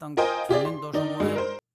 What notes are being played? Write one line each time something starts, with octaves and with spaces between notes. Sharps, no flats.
F4 A#4 C5 D#5 G5 G#5
F4 G4 G#4 D5
C6
D#3 D#4 D5
G2 G#3 F#4
A#4 C5